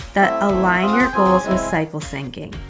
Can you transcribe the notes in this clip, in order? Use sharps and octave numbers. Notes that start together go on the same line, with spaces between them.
A3 C4 E4 E5
A3 C4 E4
C4 F4 G#4 F5
F#5
G5
C4 F4 G#4 G#5
G#3 C4 E4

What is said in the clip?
that align your goals with cycle syncing.